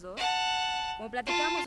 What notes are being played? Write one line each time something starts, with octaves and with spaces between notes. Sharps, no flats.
F#5 A5
F4 A5